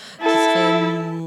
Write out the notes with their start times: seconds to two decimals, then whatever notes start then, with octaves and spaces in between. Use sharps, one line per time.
0.21 E4 A4